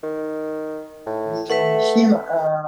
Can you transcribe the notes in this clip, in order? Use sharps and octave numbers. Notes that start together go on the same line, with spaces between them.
D#3
A2
A3 B4 E5 F#5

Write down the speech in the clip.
vivre mes films